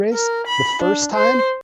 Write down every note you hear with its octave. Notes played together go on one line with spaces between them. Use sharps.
A#4
B5
D4
C5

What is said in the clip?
race. The first time